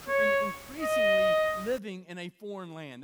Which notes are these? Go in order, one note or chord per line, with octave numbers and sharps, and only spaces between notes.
C#5
D#5